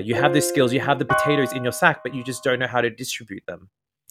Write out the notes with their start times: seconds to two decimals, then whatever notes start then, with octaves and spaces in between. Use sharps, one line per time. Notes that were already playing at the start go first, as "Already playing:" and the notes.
0.13 F4 C5
1.09 D#5 G5 C6 C#6 F#6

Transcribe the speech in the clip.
You have the skills, you have the potatoes in your sack, but you just don't know how to distribute them.